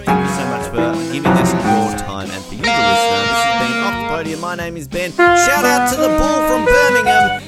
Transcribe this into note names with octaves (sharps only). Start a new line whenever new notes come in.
F#2 C#3 G#5
E3
B1 F2 C3 E3 F#3
G#2 G5
A#4 F5
F4
B3
D#4
B4
F#5